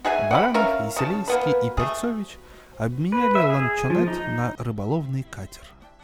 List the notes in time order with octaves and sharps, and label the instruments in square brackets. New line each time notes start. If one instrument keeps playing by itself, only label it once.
[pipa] F#4 G#4 E5 G#5
F#5 G5 B5
C#4 A#4 E5 F5
C#3 A5
A#3 B3 B4
A3 G#4
[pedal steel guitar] B4
E5
G#4
F3
D#4